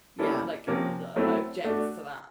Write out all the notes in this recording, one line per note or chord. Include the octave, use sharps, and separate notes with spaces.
G3 A#3 C#4 E4 A4
C3 F3 A#3 C#4
F#3 A3 C4 E4
A3 D4 F#4